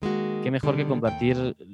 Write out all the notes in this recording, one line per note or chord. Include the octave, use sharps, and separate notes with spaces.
D#3 G#3 A#3 F#4
B2 D3 D#3 G3
D#2 A3 G5